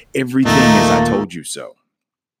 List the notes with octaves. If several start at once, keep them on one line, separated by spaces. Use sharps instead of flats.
D#2 A#2 A3 A#3 D#4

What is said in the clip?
Everything is I told you so